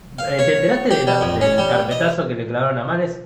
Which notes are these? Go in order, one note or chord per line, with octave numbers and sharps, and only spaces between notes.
F5
C#5
G4
G3
F2
C#4
G3
D#5